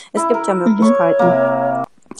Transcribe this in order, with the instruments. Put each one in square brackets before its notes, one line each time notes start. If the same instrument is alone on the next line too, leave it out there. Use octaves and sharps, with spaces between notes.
[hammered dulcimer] E4
A#4
[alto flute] C#5 [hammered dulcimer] C#6
[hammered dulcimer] C3 A#3